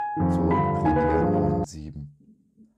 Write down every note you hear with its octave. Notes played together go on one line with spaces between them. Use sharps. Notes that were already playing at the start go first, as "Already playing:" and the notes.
Already playing: G#5
F2 D#3
G2 D3 F3 B5
D#2 D#3 G#5
B4
G#4
G2 F3 G#4